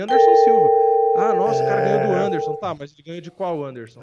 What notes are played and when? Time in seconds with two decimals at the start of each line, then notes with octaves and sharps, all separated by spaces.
0.08 A4 A#4 G5